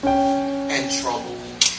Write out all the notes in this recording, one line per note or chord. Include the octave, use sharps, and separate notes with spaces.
C#4 G5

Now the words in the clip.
and trouble.